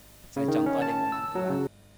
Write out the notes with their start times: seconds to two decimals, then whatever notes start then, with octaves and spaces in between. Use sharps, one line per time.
0.36 C#3
0.48 D#3
0.66 C#4
0.82 A5
1.12 E6
1.35 F#3
1.50 C#3